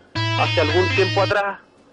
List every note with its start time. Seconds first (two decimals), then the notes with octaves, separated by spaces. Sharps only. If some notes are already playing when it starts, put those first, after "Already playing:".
0.16 A2 E4
0.38 C4
0.43 D#4
0.56 G2
0.69 E4
0.90 C4
0.96 A2 D#4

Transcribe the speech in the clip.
hace algún tiempo atrás,